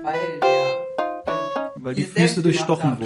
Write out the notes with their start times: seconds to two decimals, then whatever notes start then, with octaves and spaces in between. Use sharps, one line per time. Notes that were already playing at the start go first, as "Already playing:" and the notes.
Already playing: E4
0.13 B4
0.42 F4 G4 C5
0.98 D#4 F4
1.27 D4 E4 C#5
1.56 C#4 D#4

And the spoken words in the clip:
weil der, weil, weil die Füße durchstochen haben.